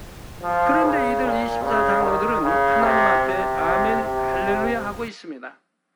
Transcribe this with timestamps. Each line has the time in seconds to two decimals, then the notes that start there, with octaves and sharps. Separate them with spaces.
0.43 F3
0.83 C#3
1.23 A#2
1.63 C#3
2.03 D#3
2.42 C#3
2.82 C3
3.22 C3
3.61 C3
4.01 C3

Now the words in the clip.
그런데 이들 24 장로들은 하나님 앞에 아멘 할렐루야 하고 있습니다.